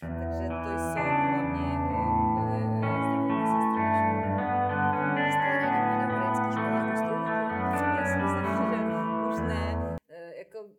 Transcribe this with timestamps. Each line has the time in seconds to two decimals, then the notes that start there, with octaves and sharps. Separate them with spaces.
0.02 E2
0.50 E3
0.96 C#3 D4
1.43 E2
1.90 A2
2.37 A2
2.82 E3 C#4
3.30 E3 A3
3.76 G2 A3
4.23 G2
4.38 B3
4.69 D3 B3
4.93 C#4
5.16 D3 D4
5.40 C#4
5.63 A2 B3
6.10 A2 B3
6.56 E3 A3
6.79 A3
7.03 E3
7.26 A3
7.49 F#2 B3
7.73 D4
7.97 F#2 C#4
8.19 G3
8.43 E3 A3
8.90 E3
9.37 E2